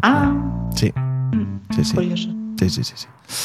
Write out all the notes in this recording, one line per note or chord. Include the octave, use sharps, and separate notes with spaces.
A#1
C3
G2
A3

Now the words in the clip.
Ah, sí. Mm, sí, sí. Curioso. Sí, sí, sí, sí.